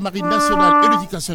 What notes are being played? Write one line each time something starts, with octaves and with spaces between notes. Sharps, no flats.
D4
D4